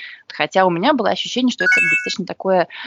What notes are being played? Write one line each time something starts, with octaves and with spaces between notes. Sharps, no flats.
G#6
F#6
C#7
E7